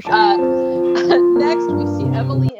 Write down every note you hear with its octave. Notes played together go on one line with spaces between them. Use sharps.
F3 A5
C4
F3
F3
A#3
G2
C3
C3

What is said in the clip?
sure. Uh, next, we see Emily